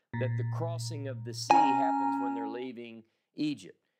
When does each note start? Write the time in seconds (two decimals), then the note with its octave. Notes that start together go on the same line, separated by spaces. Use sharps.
0.14 A#2
1.51 C#4 G#5 A#5